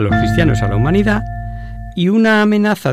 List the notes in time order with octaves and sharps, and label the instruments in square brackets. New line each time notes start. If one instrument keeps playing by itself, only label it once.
[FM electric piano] G1 A2 F5 A6